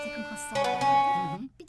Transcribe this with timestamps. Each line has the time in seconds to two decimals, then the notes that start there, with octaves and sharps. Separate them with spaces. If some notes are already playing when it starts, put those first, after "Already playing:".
Already playing: D4
0.55 C#4
0.64 B3
0.81 C#4